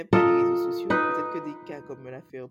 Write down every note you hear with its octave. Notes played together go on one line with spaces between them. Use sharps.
F4 A4 A#4 D#5
D#4 B4